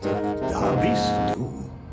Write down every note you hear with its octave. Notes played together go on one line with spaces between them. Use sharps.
G2 G#3 D#4 A#4
G#2
G#2
C3
G2 C#3 F3 A#3 D#4
G#2
C3 F3 C4